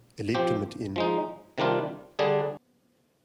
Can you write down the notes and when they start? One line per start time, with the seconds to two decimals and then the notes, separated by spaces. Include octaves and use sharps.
0.35 F3 C4 G4
0.96 F3 G#3 D#4
1.58 C3 D#3 G3 D4 F4
2.19 D3 G3 D4 G#4